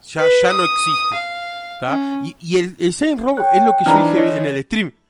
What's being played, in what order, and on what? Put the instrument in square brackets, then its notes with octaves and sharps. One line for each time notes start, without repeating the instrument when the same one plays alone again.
[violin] B4
D#6
F5
C#4
[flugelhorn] C#5 [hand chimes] G5 F#6
[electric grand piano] E3 F3 F6 [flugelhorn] D4 [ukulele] D#4 A#5 B5
[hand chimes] C#5 [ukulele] D#5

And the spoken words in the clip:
Ya, ya no existe. ¿Está? Y, y el, el Saints Row es lo que yo dije en el stream.